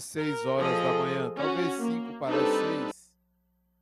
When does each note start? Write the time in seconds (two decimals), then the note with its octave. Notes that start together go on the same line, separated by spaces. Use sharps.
0.18 A#4
0.58 F3 G#4 A4 D#5
1.36 C#4 F#4
1.79 A#3
2.26 G3 C4 D4 D#4 A4 B4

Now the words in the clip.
seis horas da manhã, talvez cinco para as seis.